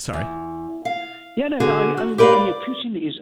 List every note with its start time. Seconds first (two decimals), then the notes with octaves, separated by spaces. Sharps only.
0.13 E2
0.85 F5
1.60 D3 F#4 G#4
1.97 F#4
2.18 G4 A#4 B4 C#5 D5 F5
2.33 D5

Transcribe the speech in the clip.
Sorry. Yeah, no, no. I mean, I mean, we, yeah, Putin is.